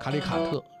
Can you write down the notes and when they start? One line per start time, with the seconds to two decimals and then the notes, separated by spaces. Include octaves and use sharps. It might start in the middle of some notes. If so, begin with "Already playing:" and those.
0.11 F#3 F#4
0.21 F#3 F#4
0.31 E3 E4